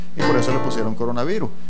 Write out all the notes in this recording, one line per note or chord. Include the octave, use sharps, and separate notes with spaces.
A#2 C4 D4
A3